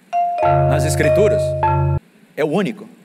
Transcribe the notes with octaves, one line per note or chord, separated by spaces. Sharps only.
F5
D#5
F2 C#3 F5
D#5
F2 C#3